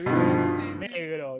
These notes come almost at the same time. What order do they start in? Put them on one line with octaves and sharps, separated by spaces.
B2 G2 D#3 F3